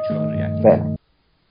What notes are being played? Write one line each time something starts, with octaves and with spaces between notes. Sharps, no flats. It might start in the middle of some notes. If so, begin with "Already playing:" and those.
Already playing: D#5
D#3 A3
G2
D#3 A3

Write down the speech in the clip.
بله.